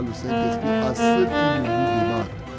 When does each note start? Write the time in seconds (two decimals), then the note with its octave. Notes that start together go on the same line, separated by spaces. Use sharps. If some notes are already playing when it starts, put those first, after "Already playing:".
0.28 A#3
0.63 A3
0.97 A#3
1.32 D4
1.66 F4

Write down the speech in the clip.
le Saint-Esprit à ceux qui le lui demandent?